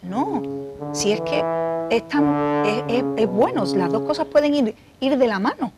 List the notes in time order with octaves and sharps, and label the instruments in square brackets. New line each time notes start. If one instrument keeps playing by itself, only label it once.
[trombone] C#3
D3
E3
D3
C#3
B2
C#3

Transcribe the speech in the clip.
No, si es que es, tan, es, bueno, las dos cosas pueden ir, ir de la mano.